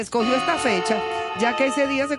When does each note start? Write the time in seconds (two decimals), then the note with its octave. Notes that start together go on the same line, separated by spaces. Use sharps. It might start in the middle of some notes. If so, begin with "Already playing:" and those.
0.20 C#4 F4 F#4 D#6 D#7 F#7
0.52 A4 F5
1.32 A4 D#5